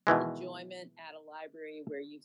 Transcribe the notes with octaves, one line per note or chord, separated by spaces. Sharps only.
B2 D#3 E3 G#3